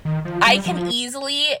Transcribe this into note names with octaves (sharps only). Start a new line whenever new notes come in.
D#3
F3
G3
F3